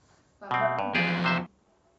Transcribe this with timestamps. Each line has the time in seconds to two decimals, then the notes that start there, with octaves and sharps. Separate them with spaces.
0.51 B2 C4
0.79 G2
0.95 E2 F3 G4 G#4 D5
1.24 C3 C5 E5